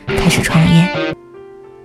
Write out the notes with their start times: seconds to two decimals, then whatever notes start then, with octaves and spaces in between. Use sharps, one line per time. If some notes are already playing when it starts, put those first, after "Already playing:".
0.08 D2 B2 G#3 G4 D5
0.50 C3 D4
0.66 D4
0.94 D#3 E4 F#4 C#5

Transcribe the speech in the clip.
开始创业，